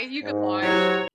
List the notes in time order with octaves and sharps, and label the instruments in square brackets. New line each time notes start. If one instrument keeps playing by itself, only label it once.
[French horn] G#2
[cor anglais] F#3 [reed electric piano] E4 G4 [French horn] C5 [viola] C#5